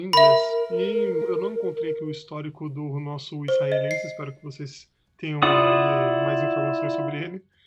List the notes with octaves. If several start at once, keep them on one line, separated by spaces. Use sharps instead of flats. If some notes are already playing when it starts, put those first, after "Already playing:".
A#4 E5 B5
C5
D#5
C7
E4 F4 D5 F#5 D#6